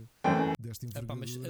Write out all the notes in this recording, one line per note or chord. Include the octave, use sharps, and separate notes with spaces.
F#2 E3 A3 G5